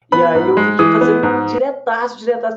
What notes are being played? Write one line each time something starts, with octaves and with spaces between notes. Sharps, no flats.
B3 B5
G#2
G#3
E3 D#6
B3
G#2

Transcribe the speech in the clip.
E aí eu fiquei fazendo diretaço, diretaço.